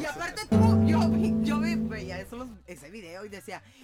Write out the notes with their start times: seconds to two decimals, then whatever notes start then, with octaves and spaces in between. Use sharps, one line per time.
0.52 E2 G2 A3